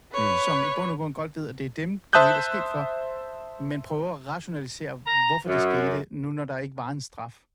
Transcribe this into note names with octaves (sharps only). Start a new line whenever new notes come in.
B4 C#5
C5 E5 A5 D#6 F#6 G6
A#5
F#2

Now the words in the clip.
Mm. som i bund og grund godt ved, at det er dem, det hele er sket for, men prøver at rationalisere, hvorfor det skete, nu når der ikke var en straf.